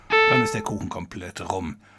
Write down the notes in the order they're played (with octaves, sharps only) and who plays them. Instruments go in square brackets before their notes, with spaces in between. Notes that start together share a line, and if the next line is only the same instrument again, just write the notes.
[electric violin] A4